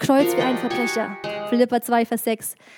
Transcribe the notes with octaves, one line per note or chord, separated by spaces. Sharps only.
F3 F#4 A#4 F5
G4 D5 D#5 G5
F#4 G4 G#5 C#6
G#3